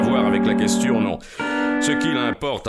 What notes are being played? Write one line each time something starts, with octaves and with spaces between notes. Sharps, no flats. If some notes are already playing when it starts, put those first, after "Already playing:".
Already playing: G3 A#3 C#4
B3 D4 A#4